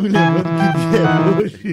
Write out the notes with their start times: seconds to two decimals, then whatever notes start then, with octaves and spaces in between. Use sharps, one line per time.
0.15 E3 G#5
0.45 E3
0.60 G5
0.74 E3
1.04 D#3 F#5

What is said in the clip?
me lembrando que dia é hoje.